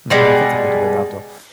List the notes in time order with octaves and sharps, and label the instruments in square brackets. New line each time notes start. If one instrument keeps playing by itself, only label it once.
[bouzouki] B2 G3 G#3